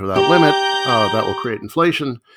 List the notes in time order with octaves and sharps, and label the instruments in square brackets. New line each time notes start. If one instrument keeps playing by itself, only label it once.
[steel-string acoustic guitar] G4 [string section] A#5 D6 G6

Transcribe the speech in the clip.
without limit, uh, that will create inflation,